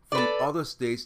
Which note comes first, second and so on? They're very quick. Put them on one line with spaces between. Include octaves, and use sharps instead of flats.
D5 B4 A4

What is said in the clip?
from other states